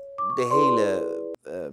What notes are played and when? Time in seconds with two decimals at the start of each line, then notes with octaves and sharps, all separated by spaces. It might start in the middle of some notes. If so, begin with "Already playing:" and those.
Already playing: C#5
0.18 D6
0.30 C#6
0.40 C#6
0.50 E4 G#4 B4 D5 C6
0.62 C6